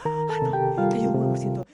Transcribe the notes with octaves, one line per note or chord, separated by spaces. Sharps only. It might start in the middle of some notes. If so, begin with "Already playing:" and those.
D#3 A#4 A#5
A4 A5
C3
G4 G5
G3 F4 F5
C3